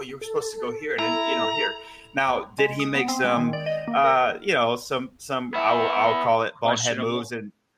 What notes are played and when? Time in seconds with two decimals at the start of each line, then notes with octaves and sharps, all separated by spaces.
0.21 A4
0.99 E4 A#5
2.58 G#3
2.80 D#6
2.95 B3
3.08 C4
3.24 G#3
3.37 D#3
3.53 D5
3.66 D#5
3.88 A#3
4.04 A#4
5.54 B3 E5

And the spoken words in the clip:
you were supposed to go here and then, you know here. Now, did he make some, uh, you know, some some I'll, I'll call it bonehead moves and